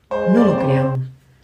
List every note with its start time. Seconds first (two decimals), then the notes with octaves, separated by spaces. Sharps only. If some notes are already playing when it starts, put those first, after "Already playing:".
0.11 G#3 C5
0.37 D5
0.46 C4 C5
0.58 C5
0.70 C5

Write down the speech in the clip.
no lo creamos.